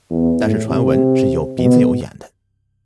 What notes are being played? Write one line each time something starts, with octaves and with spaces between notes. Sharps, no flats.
E2
A2
C3
B2